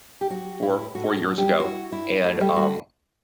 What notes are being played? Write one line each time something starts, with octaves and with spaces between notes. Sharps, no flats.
G4
F#3 F#4
A2 E4
A2 F#4
F#4
F#3
G3 G4
E4 F#4
G2 E4
A3 F#4
G3 G4
A3 F#4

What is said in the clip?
four four years ago, and um,